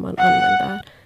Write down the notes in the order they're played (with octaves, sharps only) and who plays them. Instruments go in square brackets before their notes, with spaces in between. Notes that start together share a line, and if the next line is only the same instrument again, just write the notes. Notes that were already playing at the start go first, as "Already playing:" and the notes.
[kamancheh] F#5